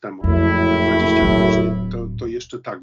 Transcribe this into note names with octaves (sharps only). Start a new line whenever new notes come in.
F#1 F2 A2 E4
D1 F#3